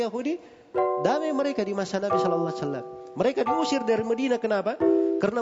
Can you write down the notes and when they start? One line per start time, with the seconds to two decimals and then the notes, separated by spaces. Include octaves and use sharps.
0.74 F#4 B4 D5 F#5 C6
2.10 F#4 B4 E5 G5 D6
3.46 B4 F#5 A5 D6
4.80 E4 G4 B4 E5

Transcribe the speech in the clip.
Yahudi damai mereka di masa Nabi sallallahu alaihi wasallam. Mereka diusir dari Medina kenapa? Karena